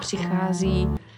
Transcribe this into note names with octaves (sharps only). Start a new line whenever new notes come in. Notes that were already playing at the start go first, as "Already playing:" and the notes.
F3
D2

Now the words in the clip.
přichází